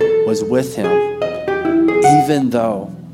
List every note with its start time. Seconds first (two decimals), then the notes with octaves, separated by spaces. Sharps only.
0.01 A4
0.84 G#4
1.22 D#5
1.48 G4
1.65 E4
1.88 G#4
2.04 F#5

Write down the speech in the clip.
was with him, even though